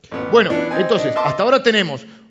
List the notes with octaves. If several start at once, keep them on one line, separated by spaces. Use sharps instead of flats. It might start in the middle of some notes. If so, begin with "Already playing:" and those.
A1 B3
E3 B3 D4
C4 D#4 G#5
D4 D#4
D#5 E5 A5 C6 D6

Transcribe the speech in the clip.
Bueno, entonces, hasta ahora tenemos,